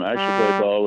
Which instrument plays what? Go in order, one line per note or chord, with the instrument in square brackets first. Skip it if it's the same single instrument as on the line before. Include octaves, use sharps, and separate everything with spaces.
[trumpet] G3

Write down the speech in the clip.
I actually played ball